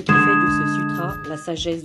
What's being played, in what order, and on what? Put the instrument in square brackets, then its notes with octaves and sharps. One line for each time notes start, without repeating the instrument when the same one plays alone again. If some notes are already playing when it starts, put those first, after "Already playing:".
[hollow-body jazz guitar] D3 G#3 [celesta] D#6 G#6 E7